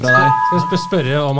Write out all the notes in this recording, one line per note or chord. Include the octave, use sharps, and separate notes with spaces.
G#6
D#6
A5
B5